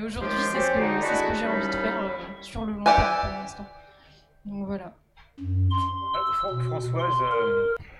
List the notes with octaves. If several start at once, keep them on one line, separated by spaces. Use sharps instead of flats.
D#2 C3 F3 G#3 F4 G4
C4 C#4 F#4 G4 C5 D5
D3 D#4
G#3 D4 E4 F#4
D#2 A2 G3 C#4 D#4 B5
G4 D5 E5 F#5 G#5
F#2
C6
E6
B2
C6
A#4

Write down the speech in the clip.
aujourd'hui, c'est ce que ce que j'ai envie de faire euh, sur le long terme pour l'instant. Donc voilà. Françoise, euh,